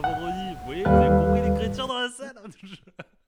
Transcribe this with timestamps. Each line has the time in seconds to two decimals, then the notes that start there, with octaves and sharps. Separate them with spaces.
0.04 F#5
0.85 D#2 G3 A4 B4 F5 F#6